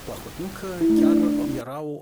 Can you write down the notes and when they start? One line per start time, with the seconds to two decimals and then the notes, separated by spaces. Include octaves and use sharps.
0.81 E4
0.89 A3
0.98 D4